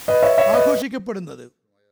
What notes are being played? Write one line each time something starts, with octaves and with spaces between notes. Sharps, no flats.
B4 D#5
C#5 E5
C#5 E5
B4 D#5